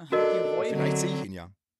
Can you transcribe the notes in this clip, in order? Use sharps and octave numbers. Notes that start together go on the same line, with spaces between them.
D4 F#4 A4 A#4 D#5
D3 F#3 C4